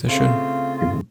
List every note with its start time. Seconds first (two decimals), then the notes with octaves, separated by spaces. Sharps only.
0.07 C#3 A3 C4 F4
0.78 F4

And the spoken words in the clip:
Sehr schön. Genau.